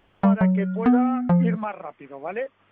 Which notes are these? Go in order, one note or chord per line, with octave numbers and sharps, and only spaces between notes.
G3
F#3
B3
F3